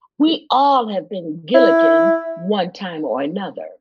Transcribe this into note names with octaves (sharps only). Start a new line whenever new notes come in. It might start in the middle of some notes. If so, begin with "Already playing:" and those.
E4